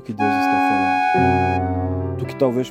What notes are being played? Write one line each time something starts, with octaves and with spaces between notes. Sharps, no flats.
C#4 F#5 G#5
F#2 C3 F#3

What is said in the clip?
que Deus está falando. Tu que talvez